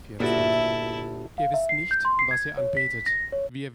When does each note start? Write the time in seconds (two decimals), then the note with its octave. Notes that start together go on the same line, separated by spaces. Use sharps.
0.20 G1 A#2 E4 F#4 D5 E5 A5
1.38 F5
1.54 E5
1.69 C7
1.91 G6
2.05 C6
2.19 C7
2.31 G#6
2.57 C#5
2.77 B6
3.06 A#6
3.32 C#5